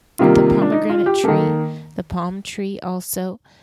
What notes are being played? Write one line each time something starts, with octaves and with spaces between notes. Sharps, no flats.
C3 D#3 G3 A#3 F4
D4
D#4
F4
G4
D#3 A#3 A4